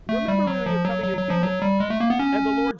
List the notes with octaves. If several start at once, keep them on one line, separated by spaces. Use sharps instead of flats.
A3
G3
F#3
F3
F#3
F#3
F#3
F3
F#3
G3
G#3
A3
A#3
B3
C#4